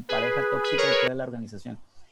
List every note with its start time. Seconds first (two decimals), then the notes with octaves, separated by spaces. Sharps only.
0.09 G#4 B4
0.64 G#4 B4
0.78 A#4 C#5
0.92 G#4 B4